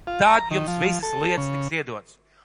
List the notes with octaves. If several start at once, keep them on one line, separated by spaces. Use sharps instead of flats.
F4
A#5
D#3
F3
A4
C#3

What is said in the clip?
tad jums visas lietas tiks iedots.